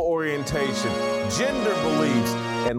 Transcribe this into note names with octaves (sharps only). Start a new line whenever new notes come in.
A#2 G#3 C#5 C#6
A#2 F#3 A#3 D#5 D#6
C#5 C#6
A#2 A#3 A#4 A#5